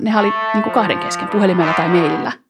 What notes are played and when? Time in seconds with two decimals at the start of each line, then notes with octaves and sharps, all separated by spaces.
0.12 A3
0.65 F3
1.26 G2
1.58 F#2
1.88 B2